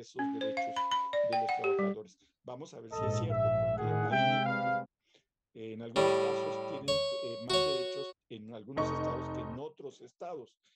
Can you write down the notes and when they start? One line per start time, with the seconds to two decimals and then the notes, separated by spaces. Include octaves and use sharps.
0.19 C#4
0.41 C5
0.57 F5
0.76 B5
0.91 B5
1.13 D5
1.33 G5
1.49 F#5
1.64 G4
1.79 G3
2.92 A#1 G#2 A4 D#5
3.30 E5
3.76 A2 D#3 G#4 F#5
4.11 C3 G#3 E5 G5
4.45 G3 B4 F5
5.96 A2 G3
6.88 C#5
7.50 F#4 C#5
8.77 F1 D#4 C#6